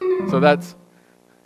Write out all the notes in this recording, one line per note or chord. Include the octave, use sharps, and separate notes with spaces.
F#4
F4
G3
F3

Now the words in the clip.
So that's